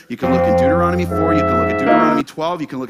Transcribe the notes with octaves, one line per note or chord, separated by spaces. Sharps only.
F2 C4
G#2 E5
A#3 D#4 F4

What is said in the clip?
You can look in Deuteronomy 4, you can look at Deuteronomy 12, you can look